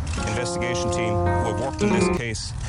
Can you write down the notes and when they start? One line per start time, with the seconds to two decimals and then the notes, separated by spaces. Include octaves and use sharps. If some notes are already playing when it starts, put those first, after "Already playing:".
0.17 F3 C#4
1.26 D#4
1.81 G#3
1.90 F#3
2.01 F3